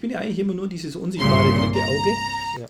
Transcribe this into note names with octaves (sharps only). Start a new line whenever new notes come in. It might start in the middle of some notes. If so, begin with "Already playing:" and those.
G1 C2 A#2 C#3 C6
A#5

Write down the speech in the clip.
bin ja eigentlich immer nur dieses unsichtbare dritte Auge. Ja.